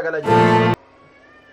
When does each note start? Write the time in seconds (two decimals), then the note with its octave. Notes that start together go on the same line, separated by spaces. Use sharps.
0.25 A#2 F3 A3 A4